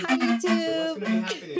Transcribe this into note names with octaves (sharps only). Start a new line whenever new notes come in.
C4
B3
A#3
A3
A3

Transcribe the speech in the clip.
Hi, YouTube. So what's going to be happening?